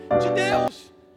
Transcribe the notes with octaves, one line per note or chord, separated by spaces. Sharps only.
B2 G3 B3 D4 D5 F5
D#5 G5